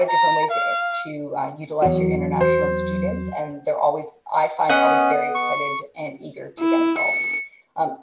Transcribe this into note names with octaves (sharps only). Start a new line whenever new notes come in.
A#5
F5
E2 F#3
C5
B3 C#4 D#5 F#5
C#6
E4
C#7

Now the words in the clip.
of different ways to, to uh, utilize your international students, and they're always, I find, always very excited and eager to get involved. Um,